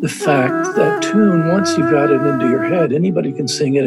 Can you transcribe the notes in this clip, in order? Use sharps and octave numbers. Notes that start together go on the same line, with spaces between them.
G#4
F#4
E4
F#4
G#4
E4